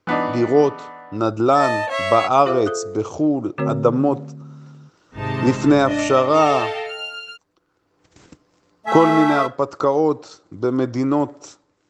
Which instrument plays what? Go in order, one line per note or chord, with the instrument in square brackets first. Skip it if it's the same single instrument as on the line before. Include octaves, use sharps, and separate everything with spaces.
[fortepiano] E3 B3 D4 D#4
[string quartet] D#5 A5
C#5 E5
[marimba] F4 G#4 C5 E5 F5 D6
A4 D#6 F#6
D3 A3 C4 F#4 A#4 C#5
[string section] G#1 C3 G#3 D#4 C5 A5
D4 D#5
A4 D#5 F5 G5 A5
F6
[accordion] A3 E5 [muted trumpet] G#5